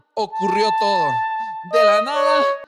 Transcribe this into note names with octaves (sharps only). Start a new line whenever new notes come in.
A5
D#5
C#5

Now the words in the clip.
ocurrió todo de la nada